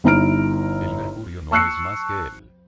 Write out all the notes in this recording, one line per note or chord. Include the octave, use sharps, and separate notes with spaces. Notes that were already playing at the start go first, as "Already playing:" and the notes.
G1 D#4 E4 A#5 F6 D7
A5 C#6 E6 F#6 C7 C#7